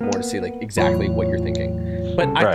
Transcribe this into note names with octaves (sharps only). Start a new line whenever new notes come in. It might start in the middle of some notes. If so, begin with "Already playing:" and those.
A#3 B3
E2 A2 F#3 F4 C#5 B5
C2 C#3 A4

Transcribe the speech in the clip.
more to see like exactly what you're thinking. But I Right.